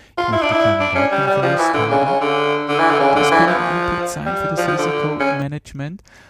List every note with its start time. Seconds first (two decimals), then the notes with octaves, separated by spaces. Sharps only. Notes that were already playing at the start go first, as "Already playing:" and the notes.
0.18 F4
0.32 E4
0.41 D4
0.52 E4
0.80 D4
0.95 C#4
1.11 G3
1.27 G3
1.42 F3
1.59 E3
1.74 D3
1.90 C#3
2.06 C#3
2.21 D3
2.69 D3
2.79 E3
2.90 D3
3.00 C#3
3.16 D3
3.31 E3
3.47 F3
4.26 G3
4.57 F3
4.68 F3
4.78 D3
5.20 C#4